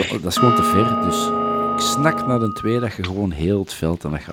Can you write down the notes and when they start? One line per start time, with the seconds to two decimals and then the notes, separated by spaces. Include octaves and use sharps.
0.37 F2 C#3 E3 A#3 G#4 D#6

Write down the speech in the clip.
Dat is gewoon te ver. Dus ik snak naar een 2 dat je gewoon heel het veld en dat je